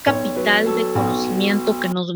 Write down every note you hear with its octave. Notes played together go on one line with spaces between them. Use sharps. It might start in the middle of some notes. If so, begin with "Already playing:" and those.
B1 C#5
F#3 B4
F#3 A4
B1 F#4